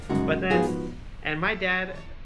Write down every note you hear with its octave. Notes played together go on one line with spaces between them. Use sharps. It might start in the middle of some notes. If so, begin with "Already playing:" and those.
F#2 C#3 G#3 D#4 F#4
G#2 F3 B3 F4 F#4 G#4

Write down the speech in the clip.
But then, and my dad